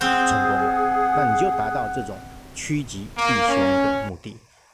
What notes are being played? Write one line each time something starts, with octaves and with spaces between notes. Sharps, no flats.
C4 G#4 C5 F#5
A#3
C#4